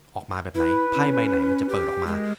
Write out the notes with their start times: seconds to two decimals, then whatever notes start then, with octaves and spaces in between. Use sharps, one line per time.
0.55 E4 B4
0.94 C#4
1.69 G4
2.07 G#3 A#4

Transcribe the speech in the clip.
ออกมาแบบไหนไพ่ใบไหนมันจะเปิดออกมา